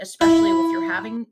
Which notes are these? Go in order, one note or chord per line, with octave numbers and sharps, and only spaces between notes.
E4